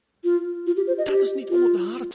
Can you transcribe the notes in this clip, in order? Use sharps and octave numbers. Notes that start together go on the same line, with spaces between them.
F4
F4
G4
C5
D#5
G4
F4